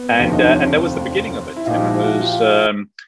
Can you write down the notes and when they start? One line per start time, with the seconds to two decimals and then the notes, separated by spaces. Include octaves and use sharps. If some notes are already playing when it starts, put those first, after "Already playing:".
Already playing: B3
0.19 F1 D#2 D3 F3
0.33 D#4
0.41 D4
0.49 C#4
0.56 C4
1.56 E4
1.66 A#1 A#2 F3 D#4 F4
1.77 G4
1.85 E4 F#4
1.95 F4
2.03 E4 F#4
2.21 F4 G4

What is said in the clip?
and uh, and that was the beginning of it and it was um,